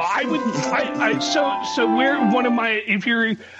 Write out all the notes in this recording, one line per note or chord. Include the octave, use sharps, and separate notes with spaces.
B3 C5
B4
C4 A5
E5
D5
D4
E5
F5
G5
B5
A5
A5
E4 G5
F5
D4 G5
F5
D5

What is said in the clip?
I would, I, I, so, so where one of my, if you're,